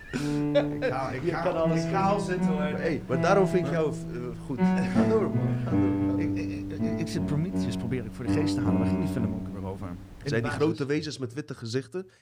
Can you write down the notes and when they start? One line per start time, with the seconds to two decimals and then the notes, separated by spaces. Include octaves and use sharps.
0.16 D3
1.63 E3
2.00 G3
2.37 F#3
3.10 E3
4.58 F#3
4.95 A2
5.32 B2
5.68 G2
6.79 A2
7.16 F#2
7.52 F#2
8.26 G2
8.63 F#2